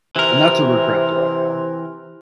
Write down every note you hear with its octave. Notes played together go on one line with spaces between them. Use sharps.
C3 E3 A#4